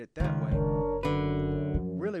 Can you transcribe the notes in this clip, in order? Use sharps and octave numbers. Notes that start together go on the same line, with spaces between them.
C#2 D#3 C#4
F#1 D4 A#4 C#5
F#2 D3 B4
F3